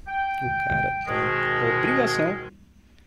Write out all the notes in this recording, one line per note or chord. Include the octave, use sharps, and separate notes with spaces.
G5
G#2 B2 D#3 G#3